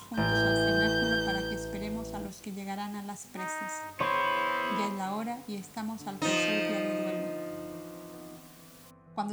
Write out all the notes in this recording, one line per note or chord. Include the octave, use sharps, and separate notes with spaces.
A1 G6
D#4
B3 E4 C5 C#5 C6
F3 D#4